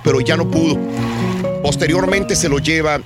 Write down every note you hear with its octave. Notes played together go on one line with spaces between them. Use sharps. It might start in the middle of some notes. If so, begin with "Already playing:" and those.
A#2 A#4
F#3
C#4
A#3
A#2
F#3
D#2 C#5
C#3
C#4
C#5
A#3 D#5
D#2